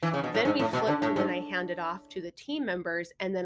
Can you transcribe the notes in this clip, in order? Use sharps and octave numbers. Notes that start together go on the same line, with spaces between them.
E3
C#3
B2
A2
G#2
A2
B2
D3
A2
G#2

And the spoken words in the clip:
Then we flip to when I hand it off to the team members, and then